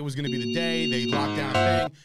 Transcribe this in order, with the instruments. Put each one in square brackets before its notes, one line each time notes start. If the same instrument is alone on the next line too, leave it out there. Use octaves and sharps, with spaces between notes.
[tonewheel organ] A#3 F#4
[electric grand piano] G#2
[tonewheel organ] G2 A#3 F4 [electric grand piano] C5 E5 F#5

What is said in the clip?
was going to be the day. They locked down a thing.